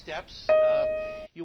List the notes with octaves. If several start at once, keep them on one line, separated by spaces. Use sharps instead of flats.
D#5